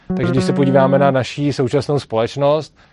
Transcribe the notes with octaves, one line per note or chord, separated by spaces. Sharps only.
F#3
F3
F#3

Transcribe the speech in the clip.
Takže když se podíváme na naší současnou společnost,